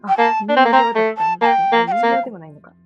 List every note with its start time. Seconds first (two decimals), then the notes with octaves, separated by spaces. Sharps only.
0.08 G5
0.18 A#3 A5
0.49 D4
0.56 C4
0.65 A#3
0.71 C4 A#5
0.95 A3
1.18 A5
1.41 A#3 A5
1.46 G5
1.72 A#3
1.87 G5
1.92 F5
2.03 A#3